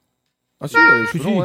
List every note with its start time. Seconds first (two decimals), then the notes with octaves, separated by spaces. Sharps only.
0.75 A#4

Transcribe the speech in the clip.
Ah si, il a les cheveux longs.